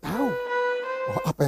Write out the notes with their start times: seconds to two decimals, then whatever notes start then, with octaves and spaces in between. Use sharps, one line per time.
0.14 B4
0.50 B4
0.87 C5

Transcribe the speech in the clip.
tahu bahwa apa